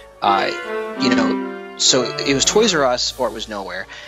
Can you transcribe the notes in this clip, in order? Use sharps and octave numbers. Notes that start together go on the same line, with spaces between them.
F4 B4
A3
G3 C4
F4
D3 E5
F3 F#3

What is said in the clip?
Uh, you know, so it was Toys R Us or it was nowhere,